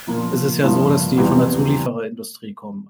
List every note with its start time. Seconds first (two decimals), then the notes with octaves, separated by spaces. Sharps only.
0.07 A#2 F3 A#3 F4
0.62 G2 F3 A#3 E4
1.18 E2 E3 G3 C4 G4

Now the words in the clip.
ist es ja so, dass die von der Zuliefererindustrie kommen.